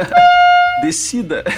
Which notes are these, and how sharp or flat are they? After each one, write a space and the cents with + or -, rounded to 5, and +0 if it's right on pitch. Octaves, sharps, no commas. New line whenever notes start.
F5 +30